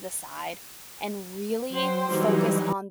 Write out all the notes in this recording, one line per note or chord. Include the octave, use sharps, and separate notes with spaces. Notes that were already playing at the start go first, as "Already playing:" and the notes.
F#3 C5 G5 C6
E3 F#3 G3 D#4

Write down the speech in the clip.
the side and really focus on